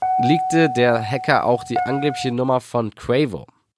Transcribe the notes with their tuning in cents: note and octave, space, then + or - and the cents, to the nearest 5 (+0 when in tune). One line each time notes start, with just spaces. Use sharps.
F#5 +15
F#5 -35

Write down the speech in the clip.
leakte der Hacker auch die angebliche Nummer von Quavo.